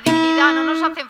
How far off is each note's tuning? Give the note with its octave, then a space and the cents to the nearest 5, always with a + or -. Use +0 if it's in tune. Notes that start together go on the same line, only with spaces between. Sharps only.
E4 -35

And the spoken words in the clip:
dignidad, no nos hacen